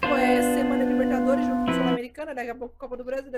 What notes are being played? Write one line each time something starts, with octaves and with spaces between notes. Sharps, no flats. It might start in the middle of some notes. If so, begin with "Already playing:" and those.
B3 D4 F4 C5
F3 C4 E4 B4